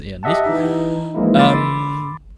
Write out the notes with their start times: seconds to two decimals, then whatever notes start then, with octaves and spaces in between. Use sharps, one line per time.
0.23 G4 D#5 E5 F#5 A5
0.46 E3 D#4
1.15 E3 F3 G#3 A#3 D#4 E4
1.39 B5 C6 D6 E6 A6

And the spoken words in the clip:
eher nicht. Ähm,